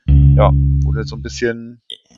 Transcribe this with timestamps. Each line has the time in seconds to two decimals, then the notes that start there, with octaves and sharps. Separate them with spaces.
0.08 C#2